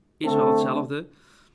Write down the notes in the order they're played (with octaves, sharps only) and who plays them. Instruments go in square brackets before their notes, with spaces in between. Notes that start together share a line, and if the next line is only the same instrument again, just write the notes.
[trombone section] D3 A3 C4 A4